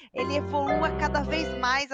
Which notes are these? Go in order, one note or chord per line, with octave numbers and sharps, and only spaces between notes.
F#2 G3 F4 F#4
C2 F3 F#3 D#5 F#5 D#6
C3 B4 F5 F#6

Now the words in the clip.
ele evolua cada vez mais